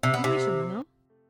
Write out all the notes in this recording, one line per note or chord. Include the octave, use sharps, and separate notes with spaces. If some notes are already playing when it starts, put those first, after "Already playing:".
C3
B3
C3